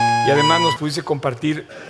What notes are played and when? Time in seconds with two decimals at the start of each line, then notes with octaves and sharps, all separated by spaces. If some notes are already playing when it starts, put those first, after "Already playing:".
Already playing: A#2 G#5
0.38 B5